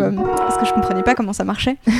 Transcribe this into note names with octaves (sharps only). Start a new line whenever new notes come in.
F#4
A#4
E4
F#5